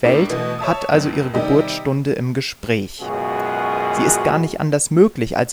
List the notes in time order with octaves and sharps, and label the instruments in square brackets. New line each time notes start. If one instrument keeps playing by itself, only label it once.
[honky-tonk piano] A2 A#3 D4
B2 E3 A3 B3
C#5 E5 A5 D#6
F#1 C#2
C3 D#3 G3 G4 D#5
[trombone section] C#2 F#2 B2 F4 F#4 G#4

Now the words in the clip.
Welt hat also ihre Geburtsstunde im Gespräch. Sie ist gar nicht anders möglich als